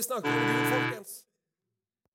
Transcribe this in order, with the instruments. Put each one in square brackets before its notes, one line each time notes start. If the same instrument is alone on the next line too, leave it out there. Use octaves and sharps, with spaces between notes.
[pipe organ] B2 E4 [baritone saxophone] D3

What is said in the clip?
Vi snakker om Gud, folkens.